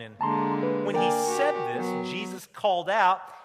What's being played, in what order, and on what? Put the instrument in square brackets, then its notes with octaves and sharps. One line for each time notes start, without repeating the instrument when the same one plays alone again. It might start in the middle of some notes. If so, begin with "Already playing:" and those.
[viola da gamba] D3 G#3 A#3 [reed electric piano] A5 A#5 C6
[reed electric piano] B4
[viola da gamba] A#3 D5 [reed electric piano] A#4 G5 G#5
[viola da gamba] F#4 G4
F#3 B3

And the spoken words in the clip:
And when he said this, Jesus called out,